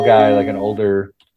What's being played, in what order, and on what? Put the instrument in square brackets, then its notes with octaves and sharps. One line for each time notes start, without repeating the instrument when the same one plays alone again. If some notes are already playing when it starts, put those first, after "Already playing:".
Already playing: [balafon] G#4 [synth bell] F5
[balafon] C#4 [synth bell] F5